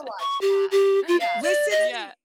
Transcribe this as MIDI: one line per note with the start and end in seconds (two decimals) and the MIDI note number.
0.20 0.40 85
0.41 0.65 67
0.71 1.00 67
1.08 1.17 65
1.20 1.42 77
1.43 1.70 74
1.70 1.86 75